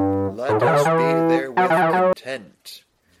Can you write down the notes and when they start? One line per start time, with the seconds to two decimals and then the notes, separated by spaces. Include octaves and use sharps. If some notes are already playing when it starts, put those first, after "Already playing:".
Already playing: G2
0.49 A2
0.61 B2
0.67 E3
0.73 D3
0.85 E3
1.57 F#3
1.70 E3
1.77 F#3
1.82 E3
1.93 F#3